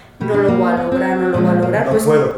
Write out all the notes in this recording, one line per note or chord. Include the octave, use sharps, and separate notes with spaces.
B2 G3
D4
A#3
B3
C4
A#2 F3 G#3
A#3
A3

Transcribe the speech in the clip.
no lo voy a lograr, no lo voy a lograr, no pues, puedo.